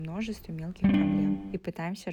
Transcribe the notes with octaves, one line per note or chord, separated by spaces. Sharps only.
G3 C4 D4